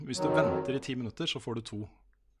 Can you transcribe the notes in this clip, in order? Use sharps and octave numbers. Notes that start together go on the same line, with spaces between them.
F2 D#3 F#3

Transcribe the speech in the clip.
Hvis du venter i ti minutter, så får du to.